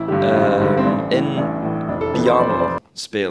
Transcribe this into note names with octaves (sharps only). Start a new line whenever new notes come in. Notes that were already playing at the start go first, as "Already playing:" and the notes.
Already playing: A1 E4
G2 D3 G4
A1 F4
G2 D3
C4
A1 D4
A2 E3
A1 D4
A2 E3
F1 D4
A4
F2 E3 B4
C5
F1 D5
C5
D5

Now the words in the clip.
ehm, en piano spelen.